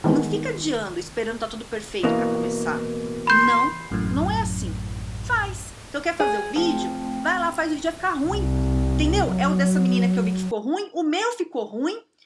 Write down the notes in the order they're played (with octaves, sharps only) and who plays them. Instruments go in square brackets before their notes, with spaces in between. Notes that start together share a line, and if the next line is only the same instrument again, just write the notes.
[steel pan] D#3 E3 G3 G#3 B3
[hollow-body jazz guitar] B2 E3 A#3
[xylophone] B5 G6 [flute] C6
[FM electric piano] A1 F#2 A2
[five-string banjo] G#4
[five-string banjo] F3 [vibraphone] A3 C4 G5
[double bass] C2
F#3